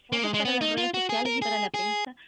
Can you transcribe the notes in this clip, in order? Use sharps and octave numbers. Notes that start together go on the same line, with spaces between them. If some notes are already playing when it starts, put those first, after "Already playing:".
A#3
G#3
G#3
B3
D#4
F4
F#4
G#4
A#4
G#4
G#4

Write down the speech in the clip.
fotos para las redes sociales y para la prensa?